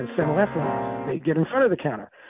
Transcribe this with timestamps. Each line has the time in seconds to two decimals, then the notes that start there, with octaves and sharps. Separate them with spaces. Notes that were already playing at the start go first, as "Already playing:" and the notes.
Already playing: A#3 C4
0.21 C2 A#3
0.52 C#4
0.61 A#2 G3 A#3 C4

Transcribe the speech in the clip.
phenylephrine, they get in front of the counter.